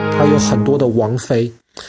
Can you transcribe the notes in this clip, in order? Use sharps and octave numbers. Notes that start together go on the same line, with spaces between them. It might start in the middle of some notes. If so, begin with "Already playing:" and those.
Already playing: G#2 D#3 G#3 A#4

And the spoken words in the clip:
他有很多的王妃。